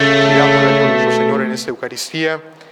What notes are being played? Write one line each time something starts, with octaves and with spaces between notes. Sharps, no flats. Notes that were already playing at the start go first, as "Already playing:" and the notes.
Already playing: C#3 A3
B2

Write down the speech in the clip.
Pidámosle a Dios nuestro Señor en esta Eucaristía